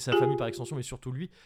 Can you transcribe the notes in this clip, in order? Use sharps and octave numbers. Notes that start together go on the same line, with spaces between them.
F4 G4 G#4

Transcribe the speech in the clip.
sa famille par extension mais surtout lui